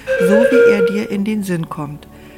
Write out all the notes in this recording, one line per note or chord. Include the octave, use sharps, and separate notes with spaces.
C5
A#4
C#5
C5
A#4